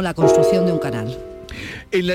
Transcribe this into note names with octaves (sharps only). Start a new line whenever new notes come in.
E4 F#4 G#4 A#4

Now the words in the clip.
la construcción de un canal. En la